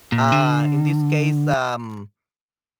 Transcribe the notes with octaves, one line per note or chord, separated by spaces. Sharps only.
A#2
D3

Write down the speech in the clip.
uh, in this case, um